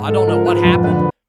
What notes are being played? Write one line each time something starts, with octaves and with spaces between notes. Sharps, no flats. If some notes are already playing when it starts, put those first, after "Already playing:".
Already playing: G#2
G#3 A4
F3 A#4
G#2 B4
F2
D3 B4